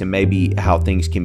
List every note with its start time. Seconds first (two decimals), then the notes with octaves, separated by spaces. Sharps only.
0.24 G2
0.65 E2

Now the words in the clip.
and maybe how things can